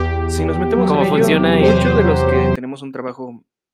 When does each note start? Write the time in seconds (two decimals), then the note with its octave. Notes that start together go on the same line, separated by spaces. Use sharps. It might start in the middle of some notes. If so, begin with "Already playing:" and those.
Already playing: E2 G4
0.35 E2
0.77 F#3
1.19 C3
1.61 E2 C5
2.03 F#3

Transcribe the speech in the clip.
Si nos metemos ¿Cómo en ello, funciona mucho de los que tenemos un trabajo